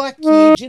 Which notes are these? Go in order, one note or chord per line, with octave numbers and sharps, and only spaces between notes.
D#4